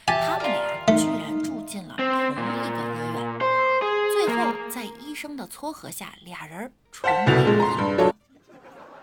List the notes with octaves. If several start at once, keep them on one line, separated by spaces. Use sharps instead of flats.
G4 E5 G#5 A5
F4 A#4 D5
A3 D#4
C4
A#2
C5
G#4
A#3
C5 F5 F#5 A5 B6
F1 C2 B2 F#4 A6 F7
A#2 F3 G#3
A#5 C6
G2
F#3 D4 F4 A4 C#5